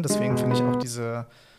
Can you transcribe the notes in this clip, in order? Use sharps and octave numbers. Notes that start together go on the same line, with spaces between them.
G#3
B2
B3